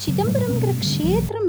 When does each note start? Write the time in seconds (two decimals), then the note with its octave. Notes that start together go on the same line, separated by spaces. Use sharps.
0.08 C#3 F#3
0.24 A2 F#3 G3 A3
0.49 B2 A3 B3 C#4
0.82 D3 G3
1.03 B1 E3 F#3 A#3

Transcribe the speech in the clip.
சிதம்பரம்ங்கிற க்ஷேத்திரம்